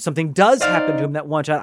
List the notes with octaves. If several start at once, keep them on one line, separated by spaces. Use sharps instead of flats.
D#4 C5 D5 F5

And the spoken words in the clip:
Something does happen to him that one shot.